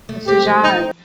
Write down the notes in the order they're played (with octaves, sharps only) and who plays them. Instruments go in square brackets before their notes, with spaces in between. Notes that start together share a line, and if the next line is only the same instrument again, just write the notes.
[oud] A3
[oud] C4 [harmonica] G4
[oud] D#4
[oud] C4 [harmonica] D#4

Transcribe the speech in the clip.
Você já,